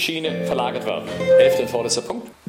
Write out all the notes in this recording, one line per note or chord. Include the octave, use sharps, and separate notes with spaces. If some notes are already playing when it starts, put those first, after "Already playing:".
A2 F3 A3 C4 D5
F2 C3 D#5
C5
D#5
F5
A5